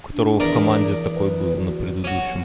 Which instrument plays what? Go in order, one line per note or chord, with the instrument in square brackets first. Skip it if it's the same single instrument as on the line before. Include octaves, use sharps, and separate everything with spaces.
[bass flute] D4
[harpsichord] E2 A#4 D5
[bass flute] B4
F#4
[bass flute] F#3 [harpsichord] C#4 F#4